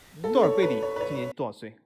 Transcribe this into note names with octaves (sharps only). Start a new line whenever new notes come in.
A4
C#5
B4
C#5
B4
C#5